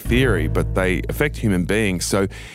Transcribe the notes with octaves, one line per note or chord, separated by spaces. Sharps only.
A1 D#3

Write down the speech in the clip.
theory, but they affect human beings. So